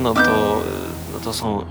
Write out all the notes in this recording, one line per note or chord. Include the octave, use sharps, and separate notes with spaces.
B3 D#4 D6 E6 G6